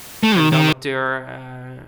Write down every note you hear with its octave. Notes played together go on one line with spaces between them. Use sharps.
A3
D#3
D#3